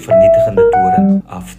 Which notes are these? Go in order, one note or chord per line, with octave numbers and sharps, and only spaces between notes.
E5
A#4
F#5
G3